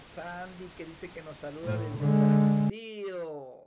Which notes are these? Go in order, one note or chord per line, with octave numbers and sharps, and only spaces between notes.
A2
D3 G#3